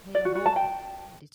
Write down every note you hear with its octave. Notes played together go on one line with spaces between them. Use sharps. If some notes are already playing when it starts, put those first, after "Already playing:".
D5
F#4
F#4
A5
G5